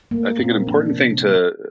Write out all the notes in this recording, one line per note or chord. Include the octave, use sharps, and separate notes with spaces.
A3 A#3
A#2 C4
F3 A#3 D4
C3
A#3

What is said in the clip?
i think an important thing to